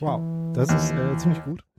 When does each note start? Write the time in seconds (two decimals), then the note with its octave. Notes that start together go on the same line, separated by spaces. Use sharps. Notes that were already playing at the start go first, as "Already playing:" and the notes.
0.07 E3
0.69 D#2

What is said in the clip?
Wow, das ist äh, ziemlich gut.